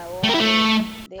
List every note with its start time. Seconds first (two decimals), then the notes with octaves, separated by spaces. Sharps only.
0.23 A3
0.29 A#4
0.35 E4
0.40 A3